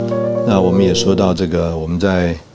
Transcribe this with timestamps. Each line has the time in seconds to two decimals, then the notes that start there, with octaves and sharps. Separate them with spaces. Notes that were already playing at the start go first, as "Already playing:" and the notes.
Already playing: A#2 G3
0.11 C#5
0.24 D5
0.35 C#5
0.50 A#2 F#3 B4
0.63 B4
0.75 B4
0.87 A#4